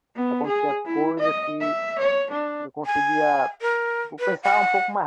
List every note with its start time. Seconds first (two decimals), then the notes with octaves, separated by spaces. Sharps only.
0.16 B3
0.47 G#4
0.85 E4
1.19 D#5
1.61 E5
1.99 C#5
2.31 D4
2.86 G#5
3.62 A#4
4.20 B4
4.43 F#5